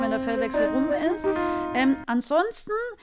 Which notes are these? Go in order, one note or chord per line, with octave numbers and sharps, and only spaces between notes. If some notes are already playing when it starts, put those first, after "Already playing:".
Already playing: C4
C5
D#4 D5
D5
F4
D#4 G4
F4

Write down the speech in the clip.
wenn der Fellwechsel rum ist. Ähm, ansonsten